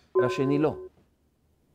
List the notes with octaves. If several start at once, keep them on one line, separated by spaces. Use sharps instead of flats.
F#4 C#5